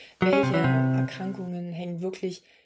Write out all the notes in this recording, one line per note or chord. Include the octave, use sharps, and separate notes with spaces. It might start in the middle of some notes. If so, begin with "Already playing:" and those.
F#3
C#4
C3
E3
C3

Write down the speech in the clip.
welche Erkrankungen hängen wirklich